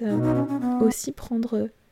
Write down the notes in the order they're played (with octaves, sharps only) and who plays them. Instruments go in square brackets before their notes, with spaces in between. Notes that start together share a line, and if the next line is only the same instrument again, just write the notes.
[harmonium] B2 [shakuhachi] D#4
[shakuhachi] D#4
C#4
C#4
B3